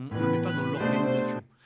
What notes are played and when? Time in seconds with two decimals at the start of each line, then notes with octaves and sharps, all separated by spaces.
0.11 A2 E3 B3 B4
0.45 B4
0.80 B2 A3 D4 G4 C5 D5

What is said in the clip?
ne le met pas dans l'organisation.